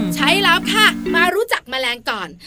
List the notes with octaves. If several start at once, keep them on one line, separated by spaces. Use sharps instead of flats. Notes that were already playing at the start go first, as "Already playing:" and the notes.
Already playing: F3 A#3 D4 D#5
F3 A#3 D4
F#3 A#3 D4
F#3 A#3 D4 F#4